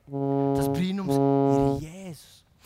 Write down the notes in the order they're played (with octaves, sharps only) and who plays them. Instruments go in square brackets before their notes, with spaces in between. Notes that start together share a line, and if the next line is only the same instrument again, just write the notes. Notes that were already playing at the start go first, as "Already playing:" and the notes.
[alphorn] C#3
C#3